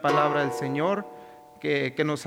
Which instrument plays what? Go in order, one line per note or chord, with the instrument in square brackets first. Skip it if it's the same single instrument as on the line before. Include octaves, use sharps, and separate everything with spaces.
[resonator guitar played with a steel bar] D#3 D4 F4 F#4 A#4 B4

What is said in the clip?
palabra del Señor que, que nos